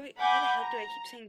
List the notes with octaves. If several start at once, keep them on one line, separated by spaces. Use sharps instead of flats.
F#5 G#5 B5 D6 G6
A#5